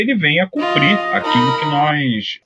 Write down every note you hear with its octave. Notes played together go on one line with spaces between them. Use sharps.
F4 D#5
D#4 A#4 B5